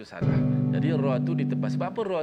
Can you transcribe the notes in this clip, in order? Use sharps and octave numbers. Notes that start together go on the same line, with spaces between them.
B2 D3 F#3 G3